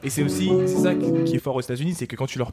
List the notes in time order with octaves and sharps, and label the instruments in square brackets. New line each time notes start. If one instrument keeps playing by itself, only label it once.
[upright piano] F#2 D3 F#3
C#3 F#3 C#4 F#4
D3 F#3 A3 D4
C#3 E3 B3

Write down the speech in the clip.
Et c'est aussi, c'est ça qui est fort aux États-Unis, c'est que quand tu leur